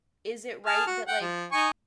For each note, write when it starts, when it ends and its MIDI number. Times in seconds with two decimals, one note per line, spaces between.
0.66 0.84 68
0.66 0.84 81
0.66 0.84 89
0.87 1.00 66
1.08 1.20 78
1.08 1.20 79
1.21 1.46 53
1.52 1.70 63
1.52 1.70 80
1.52 1.70 85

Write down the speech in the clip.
is it right that like